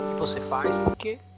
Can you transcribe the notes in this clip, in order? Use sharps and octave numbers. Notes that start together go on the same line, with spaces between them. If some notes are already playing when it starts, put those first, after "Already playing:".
Already playing: G3 D4 A4
G3 D4 F4 A#4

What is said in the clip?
que você faz, porque